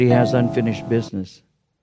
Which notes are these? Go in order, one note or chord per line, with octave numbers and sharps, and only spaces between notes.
F2 C#3 E3 G#3 C#4 E5 F#5